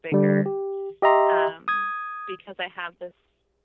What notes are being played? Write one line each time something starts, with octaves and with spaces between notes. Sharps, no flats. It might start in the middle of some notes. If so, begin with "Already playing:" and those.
D3 G3
G4
G4 D#5 E5 A#5 C6
D#6 G#6